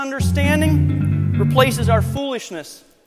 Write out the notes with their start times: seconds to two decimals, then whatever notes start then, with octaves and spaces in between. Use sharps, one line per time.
0.20 F2 G3
0.42 F2 C4
0.66 D3 D4
0.89 G2 C4
1.00 G3
1.11 D3 A3
1.34 D3 A#3
1.57 C3 A3
1.80 F2